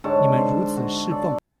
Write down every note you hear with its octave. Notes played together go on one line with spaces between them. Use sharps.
G#2 D3 C#5 A5
C5
F#4
A4 D5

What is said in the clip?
你们如此侍奉，